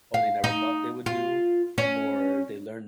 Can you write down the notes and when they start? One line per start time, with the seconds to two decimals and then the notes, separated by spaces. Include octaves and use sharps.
0.14 F5
0.44 D#4
1.06 F4
1.78 C#4